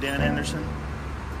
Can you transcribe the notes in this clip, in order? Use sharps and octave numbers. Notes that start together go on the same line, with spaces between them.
D2 B3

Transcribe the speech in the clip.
Dan Anderson?